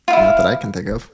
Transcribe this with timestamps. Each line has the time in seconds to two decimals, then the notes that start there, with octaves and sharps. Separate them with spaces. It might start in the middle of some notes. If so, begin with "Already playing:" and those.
0.08 F4
0.10 F5
0.13 E4